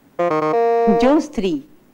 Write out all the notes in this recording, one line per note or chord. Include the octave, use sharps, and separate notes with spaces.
F3
D#3
D#3
A#3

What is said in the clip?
जो स्त्री